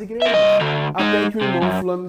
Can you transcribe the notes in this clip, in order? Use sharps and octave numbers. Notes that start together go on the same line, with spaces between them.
A#4 E5
C2 D#5
D2 D3
G#3 D#4
C3
F#2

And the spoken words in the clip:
igrejas. Até que o irmão fulano